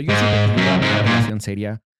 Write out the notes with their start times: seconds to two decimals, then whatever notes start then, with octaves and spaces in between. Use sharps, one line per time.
0.08 G#2
0.57 F#2
0.82 G#2
1.07 A#2